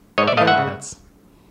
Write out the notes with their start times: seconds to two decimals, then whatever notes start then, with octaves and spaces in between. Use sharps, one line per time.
0.18 G#2 C#5 D#5
0.27 D5 E5
0.37 E3 A3 D#5 F5
0.47 E5 F#5
0.58 C#3